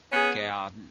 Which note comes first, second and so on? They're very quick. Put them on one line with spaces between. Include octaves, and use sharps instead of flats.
C#4 B3 G#4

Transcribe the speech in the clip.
che ha